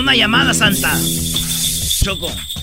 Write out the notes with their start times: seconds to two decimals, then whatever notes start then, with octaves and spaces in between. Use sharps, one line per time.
0.05 C3
0.34 E2
0.63 C3
0.92 E2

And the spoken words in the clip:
una llamada, Santa. Choco.